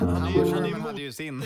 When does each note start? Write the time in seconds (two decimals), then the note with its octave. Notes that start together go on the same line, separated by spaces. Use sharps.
0.01 F2
0.34 D3 F3